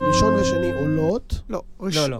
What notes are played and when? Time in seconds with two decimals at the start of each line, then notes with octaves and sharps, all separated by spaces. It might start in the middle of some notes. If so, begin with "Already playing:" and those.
Already playing: G2 F3 C4 D#4 C5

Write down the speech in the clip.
ראשון ושני עולות, לא, ראש, לא, לא.